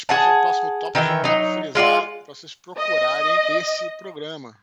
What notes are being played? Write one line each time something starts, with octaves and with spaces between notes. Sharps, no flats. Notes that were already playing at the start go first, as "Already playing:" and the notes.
G#4 F#5 A5
D#3 E3 E5 G5
F#3 D#4
G#3 F4 D5 F#5
D#5